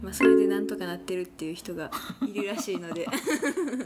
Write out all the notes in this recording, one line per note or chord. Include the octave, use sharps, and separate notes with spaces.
C#4 F#4 A4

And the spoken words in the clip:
まあ、それでなんとかなってるっていう人がいるらしいので。